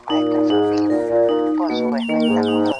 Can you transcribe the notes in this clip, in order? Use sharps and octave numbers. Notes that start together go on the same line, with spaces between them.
A#2 D#4
G#2 D#4
A#2 A#4
A#2
A#2 D#4
B2 A#3
D#3 A#3
G#2
D#4